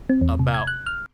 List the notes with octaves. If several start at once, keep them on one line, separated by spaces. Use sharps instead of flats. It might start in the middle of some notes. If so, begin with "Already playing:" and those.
C4
E2
C3
G#6
F#6
F6